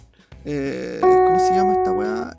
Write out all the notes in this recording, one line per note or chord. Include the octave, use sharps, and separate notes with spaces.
F#4